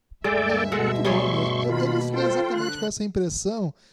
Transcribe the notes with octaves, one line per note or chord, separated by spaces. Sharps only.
D2 G2 G#3 A4 D5 E5 G5
B2 G#3 A4 F#5
G3 G#4 C#5 C6 C#6
D#3 A#3 F4 B5
F4 A4 C5 G5
D3 F#6